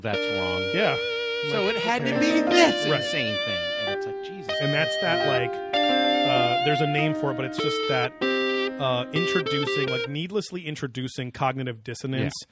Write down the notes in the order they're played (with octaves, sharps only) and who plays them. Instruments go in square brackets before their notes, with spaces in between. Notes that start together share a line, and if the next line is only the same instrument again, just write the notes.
[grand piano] D4 [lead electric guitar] A#4
[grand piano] A#3
D4
C4
D#4
[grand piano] F4 [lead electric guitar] D#5
[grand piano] F4 [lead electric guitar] D5
[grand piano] G4
[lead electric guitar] D#5
[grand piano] F4
G4
F4
[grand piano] D4 [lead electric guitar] F5
[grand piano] C4
D4
F4
D#4
[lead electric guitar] A4
[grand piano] C4 [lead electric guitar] G4
[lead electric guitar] G4
A4
G4
A#4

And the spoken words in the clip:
that's wrong." yeah, So Like, it had okay. to be this Right. insane thing, and it's like Jesus. and that's Christ, calm that like uh, there's a name for it, but it's just that uh, introducing like needlessly introducing cognitive dissonance,